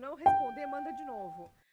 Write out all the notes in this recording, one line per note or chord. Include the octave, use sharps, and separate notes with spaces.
G5